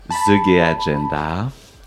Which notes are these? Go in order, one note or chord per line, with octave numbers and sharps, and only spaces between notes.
A5 B5